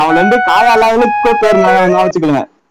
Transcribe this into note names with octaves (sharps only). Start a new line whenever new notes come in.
F#5
G#5
E5
B4
C#5
D#5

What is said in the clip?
நான் வந்து காயா லெவலுக்கு பேர் நான் நான் வச்சுக்கல